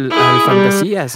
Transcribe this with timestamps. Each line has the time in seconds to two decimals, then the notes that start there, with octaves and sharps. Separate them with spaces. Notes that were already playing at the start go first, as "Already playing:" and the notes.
0.10 E4 G#4
0.47 G3